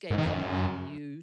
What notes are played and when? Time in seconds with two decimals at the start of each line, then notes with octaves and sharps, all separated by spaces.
0.10 G#2
0.18 D#3
0.25 F2
0.33 F#2